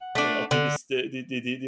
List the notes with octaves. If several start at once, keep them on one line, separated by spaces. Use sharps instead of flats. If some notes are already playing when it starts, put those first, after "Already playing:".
Already playing: F#5
A3 D4
D3